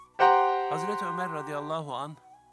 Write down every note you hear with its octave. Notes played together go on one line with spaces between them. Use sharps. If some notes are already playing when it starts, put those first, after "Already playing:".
G4 C5 F#5 G5 A#5 C6